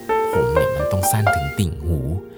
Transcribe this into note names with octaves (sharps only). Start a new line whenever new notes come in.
A4
A#4
C5
D5
G5
F5